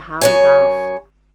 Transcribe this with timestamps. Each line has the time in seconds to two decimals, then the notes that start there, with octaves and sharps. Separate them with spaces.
0.21 F#2 C#5 G#5